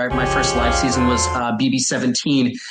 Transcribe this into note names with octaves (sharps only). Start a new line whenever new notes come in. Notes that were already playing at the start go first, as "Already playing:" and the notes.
F#1 C#2 C#3 F3 G#3 C#4 G4 G#5
A#1 D#2 F5
E2 D3 F3 F#3 C6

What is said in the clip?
I, my first live season was uh, BB17.